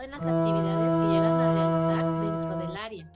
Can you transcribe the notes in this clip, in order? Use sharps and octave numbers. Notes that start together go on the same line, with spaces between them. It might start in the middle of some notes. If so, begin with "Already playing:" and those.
E3 E4